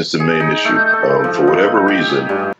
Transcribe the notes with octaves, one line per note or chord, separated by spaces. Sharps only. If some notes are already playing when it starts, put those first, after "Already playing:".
G#4
D#4
A3
A4
F3
D#4
G4
G#4
G2